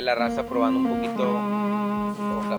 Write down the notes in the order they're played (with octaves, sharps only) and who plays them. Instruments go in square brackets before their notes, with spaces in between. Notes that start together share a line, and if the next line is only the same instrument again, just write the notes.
[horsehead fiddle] A#3
C4
A#3
G#3
G#3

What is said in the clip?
la raza probando un poquito, o sea,